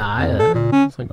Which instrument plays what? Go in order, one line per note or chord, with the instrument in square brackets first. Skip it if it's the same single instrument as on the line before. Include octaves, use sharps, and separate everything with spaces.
[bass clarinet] F2
A4
A#2
C#4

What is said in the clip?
Nei, det er sant.